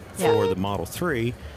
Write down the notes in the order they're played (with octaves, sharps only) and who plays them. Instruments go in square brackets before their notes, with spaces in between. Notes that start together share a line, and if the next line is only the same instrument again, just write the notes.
[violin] A#4